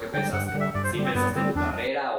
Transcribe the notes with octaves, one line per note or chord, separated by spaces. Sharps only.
D3 G3 G5
G2 F#5
F#5
D3 G3
E5
G2 D5
C5
D3 G3
C4
G2 B3
D3 G3 C4
E2 D4